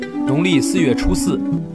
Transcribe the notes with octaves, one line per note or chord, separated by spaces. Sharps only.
D4
C#4